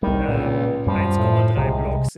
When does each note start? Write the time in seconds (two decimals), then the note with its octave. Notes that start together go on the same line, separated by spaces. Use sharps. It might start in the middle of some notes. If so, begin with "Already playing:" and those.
0.03 C2 D#3 G3
0.28 C#2 A#2
0.87 F#2 F3 G3
1.19 A2
1.57 C2 C3 G#3